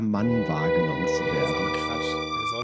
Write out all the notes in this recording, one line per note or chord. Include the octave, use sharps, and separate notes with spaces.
D#2 B4
D6